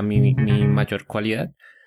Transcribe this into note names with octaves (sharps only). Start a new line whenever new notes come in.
C3
C#3
C3
C#3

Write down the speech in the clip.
mi, mi mayor cualidad.